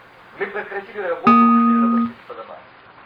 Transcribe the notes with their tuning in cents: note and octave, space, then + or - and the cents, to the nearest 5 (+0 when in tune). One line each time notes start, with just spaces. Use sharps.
A#3 +0 D#6 +0